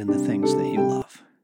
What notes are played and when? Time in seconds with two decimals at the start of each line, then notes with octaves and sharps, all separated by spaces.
0.08 C3 G3 D4 G4
0.42 C3 G3 D4 A4
0.76 C3 G3 G5